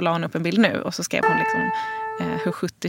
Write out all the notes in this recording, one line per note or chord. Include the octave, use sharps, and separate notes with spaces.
A4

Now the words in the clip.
la hon upp en bild nu och så skrev hon liksom eh, hur 70